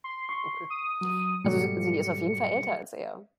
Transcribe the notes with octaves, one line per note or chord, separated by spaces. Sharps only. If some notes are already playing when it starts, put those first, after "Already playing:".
C6
C#6
D#6
F#3
G#2 B2 F#3 G3 A3 C#7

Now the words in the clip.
Okay. Also sie ist auf jeden Fall älter als er.